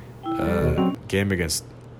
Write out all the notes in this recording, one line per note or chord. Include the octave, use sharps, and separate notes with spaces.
E4 G5
G3 A4
D#2 B2 G#4 D5 D#5
F#3 C4 C#4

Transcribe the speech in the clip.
a game against